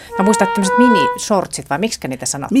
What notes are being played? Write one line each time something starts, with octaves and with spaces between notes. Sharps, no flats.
A#4
B4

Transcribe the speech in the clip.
mä muistan, että tämmöiset minisortsit, vai miksi niitä sanottiin?